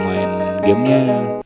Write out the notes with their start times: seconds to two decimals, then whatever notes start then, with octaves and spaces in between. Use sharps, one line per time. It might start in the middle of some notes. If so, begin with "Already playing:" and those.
Already playing: G#3 F#4 G#4 A#4
0.16 D#4
0.40 D#4
0.63 G#3
0.86 B2
1.08 G#3